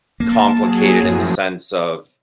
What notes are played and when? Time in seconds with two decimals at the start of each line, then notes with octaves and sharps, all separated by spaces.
0.20 A#3 A5
0.54 F#3 G#4
0.96 F#2 A2 F3